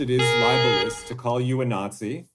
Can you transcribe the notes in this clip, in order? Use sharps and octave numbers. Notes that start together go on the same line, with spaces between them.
G#4 A#4